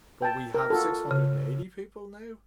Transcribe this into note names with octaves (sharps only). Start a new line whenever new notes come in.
G5 A5
A#4
F4 F#4 A4
C#3